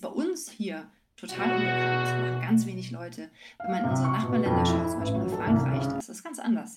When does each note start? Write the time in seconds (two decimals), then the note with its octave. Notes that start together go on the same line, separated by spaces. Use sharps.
1.30 E2 B2 F#4
3.60 F5
3.84 C3
4.05 C#6
4.23 B2
4.46 F2
4.69 E4
4.98 A1
5.16 F#3
5.32 A4
5.47 C2
5.71 C#3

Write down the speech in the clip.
bei uns hier total unbekannt, machen ganz wenig Leute. Wenn man in unsere Nachbarländer schaut, zum Beispiel nach Frankreich, da ist das ganz anders.